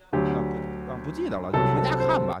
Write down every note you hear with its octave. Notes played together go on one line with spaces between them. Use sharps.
D2 D3 F#3 G4
C2 C3 F#3 A4
A4
C5